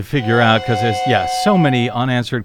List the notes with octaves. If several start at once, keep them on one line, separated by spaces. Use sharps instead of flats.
C5 F#5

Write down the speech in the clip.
figure out because there's yeah so many unanswered